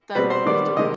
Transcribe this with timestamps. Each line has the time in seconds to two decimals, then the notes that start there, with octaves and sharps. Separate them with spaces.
0.15 B2 G3 C4 B4
0.30 C5
0.46 D#3 G3 B3 D5
0.77 C3 D#3 G#3 D#5